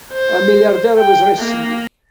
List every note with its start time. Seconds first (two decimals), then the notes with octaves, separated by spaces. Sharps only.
0.14 C5
0.99 G5
1.39 A#3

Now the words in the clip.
а, миллиардеров из России.